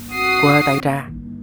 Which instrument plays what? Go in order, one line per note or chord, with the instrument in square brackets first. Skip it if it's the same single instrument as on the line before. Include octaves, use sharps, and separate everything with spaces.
[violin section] F#4 D#6 C7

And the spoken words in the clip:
Quơ tay ra